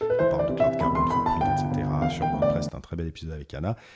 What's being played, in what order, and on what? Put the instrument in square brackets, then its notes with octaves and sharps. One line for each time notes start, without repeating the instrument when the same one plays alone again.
[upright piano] A4
B4
E3 C5
D5
C3
E5
E1 B5
C6
E2 B5
A5
G1 G5
G1
E1 F5
G5
D2
D5